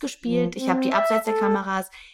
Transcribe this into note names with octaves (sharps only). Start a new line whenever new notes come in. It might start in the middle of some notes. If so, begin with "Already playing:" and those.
F3
C4
E5
A4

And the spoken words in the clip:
gespielt. Ich habe die abseits der Kameras